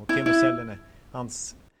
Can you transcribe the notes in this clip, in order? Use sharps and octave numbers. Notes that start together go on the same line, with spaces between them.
E4
E4